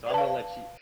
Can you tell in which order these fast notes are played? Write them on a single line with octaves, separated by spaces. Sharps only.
D5 B4 A5 F5